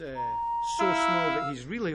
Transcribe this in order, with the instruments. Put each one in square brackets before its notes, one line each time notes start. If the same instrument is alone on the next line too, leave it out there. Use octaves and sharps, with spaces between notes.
[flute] A#5
[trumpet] E4 [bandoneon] F5 E6